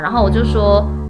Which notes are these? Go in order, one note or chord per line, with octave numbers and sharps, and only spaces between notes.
D2